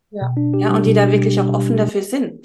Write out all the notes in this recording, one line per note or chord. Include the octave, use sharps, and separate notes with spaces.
B2
D4
G4
G3
B2
D4
G4
G3
B2
D4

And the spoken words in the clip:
Ja. Ja, und die da wirklich auch offen dafür sind.